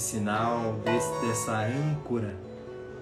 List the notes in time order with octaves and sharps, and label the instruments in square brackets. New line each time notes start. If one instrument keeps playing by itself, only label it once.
[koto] D#3 A3 A#3 [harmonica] F3 C#5
[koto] D#3 [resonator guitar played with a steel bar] B4 [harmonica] C5 [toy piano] E5 A5
[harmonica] C#5 A#5
D#4 G5